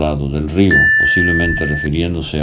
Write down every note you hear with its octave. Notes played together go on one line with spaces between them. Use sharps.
A6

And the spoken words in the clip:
lado del río, posiblemente refiriéndose